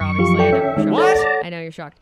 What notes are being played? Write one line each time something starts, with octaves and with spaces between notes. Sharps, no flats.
F#2 C#6
F3 F4 G4
A4 D5 G5
C#4 E5
D#3 G#3 D#4
A4 C#5 D5 F#5 A5 A#5